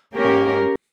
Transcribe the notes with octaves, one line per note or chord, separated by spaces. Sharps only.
A#3 C#4 G4 A#4